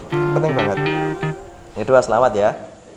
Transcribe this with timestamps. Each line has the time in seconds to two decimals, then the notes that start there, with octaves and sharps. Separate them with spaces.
0.12 D3 F4
0.49 C3 G4
0.59 D3
0.77 D3
0.86 D#3
1.23 D#3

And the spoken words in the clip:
penting banget itu selamat ya.